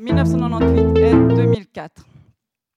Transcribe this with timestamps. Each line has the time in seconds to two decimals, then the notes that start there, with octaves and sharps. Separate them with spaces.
0.09 F2 E3 A3 E4
0.60 E2 E3 A3 C4 A#4
0.78 A4
0.96 A4
1.12 A#2 F3 C4 E4 A4
1.30 A#4